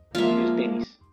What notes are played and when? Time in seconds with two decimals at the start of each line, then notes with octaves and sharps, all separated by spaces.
0.15 F3 G#3 A#3 F4 E5